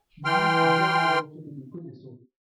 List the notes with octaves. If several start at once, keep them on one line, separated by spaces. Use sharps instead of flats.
E3 G5 C6 F6